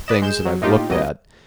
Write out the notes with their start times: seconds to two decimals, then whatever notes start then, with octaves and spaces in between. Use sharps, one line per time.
0.07 B4 D5 D#5 E7
0.22 G#3 G6 E7
0.45 F#3
0.61 A2 A#3 D#4 F4 G4
0.89 C2 E3 F#3 D#5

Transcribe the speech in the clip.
things that I've looked at,